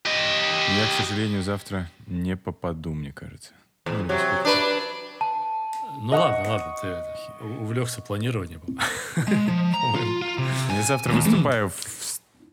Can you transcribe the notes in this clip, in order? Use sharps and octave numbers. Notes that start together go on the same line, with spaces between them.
G4 D#5
E2
C3 F#3
D4 B4
A5
D#5 F#5 C#6
G#3
F3
A#5
F4
F4
C3
G#5
D#2
E3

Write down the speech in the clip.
Но Я, к сожалению, завтра не попаду, мне кажется. Ну или во сколько там? Ну ладно, ладно, ты увлекся планированием, по-моему. Я завтра выступаю в